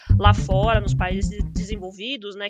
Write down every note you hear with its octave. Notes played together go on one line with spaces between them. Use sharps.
G2
G2
D3
C3
D3
A#2
C3
F3
G3
F3
D#3
F3
G#3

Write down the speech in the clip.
lá fora, nos países desenvolvidos, né?